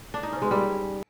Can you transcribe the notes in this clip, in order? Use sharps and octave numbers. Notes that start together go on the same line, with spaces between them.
D4
D#4
C#4
G#3
G3